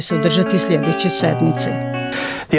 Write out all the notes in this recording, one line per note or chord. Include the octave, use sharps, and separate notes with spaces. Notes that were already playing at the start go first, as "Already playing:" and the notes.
A3
C#4
G4
B2
C#4
F#4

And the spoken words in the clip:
se održati sljedeće sedmice. The